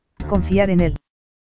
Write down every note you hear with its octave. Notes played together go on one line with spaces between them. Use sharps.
D2
D#2
G2
F4
F1